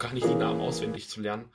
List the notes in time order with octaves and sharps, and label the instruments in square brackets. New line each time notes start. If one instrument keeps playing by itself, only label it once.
[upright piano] E3 A#3 C#4 G#4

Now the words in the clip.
gar nicht, die Namen auswendig zu lernen.